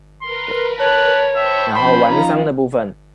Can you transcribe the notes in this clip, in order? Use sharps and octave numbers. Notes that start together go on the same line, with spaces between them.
A#4 B4 C6
C#5 A5 B5 F#6
C5 E5 G5 A5 B5 C#6
F3 C#4 C5 B5
D#4 F4 A#5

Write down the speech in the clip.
对。然后玩商的部分，